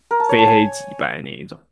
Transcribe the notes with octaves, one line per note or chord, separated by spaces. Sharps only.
A#4
A5
C#5
A5
G#5